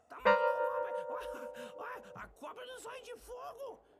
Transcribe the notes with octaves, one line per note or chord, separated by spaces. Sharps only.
B4 C5 D5 A#5 F6